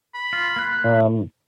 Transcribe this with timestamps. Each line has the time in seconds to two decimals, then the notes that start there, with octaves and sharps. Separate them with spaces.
0.14 B5
0.33 F4
0.56 A#3 F#6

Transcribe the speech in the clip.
Um,